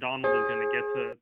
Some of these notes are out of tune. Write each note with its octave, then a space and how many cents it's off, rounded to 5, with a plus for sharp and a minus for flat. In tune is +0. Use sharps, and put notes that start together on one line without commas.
G#4 +0 C5 +45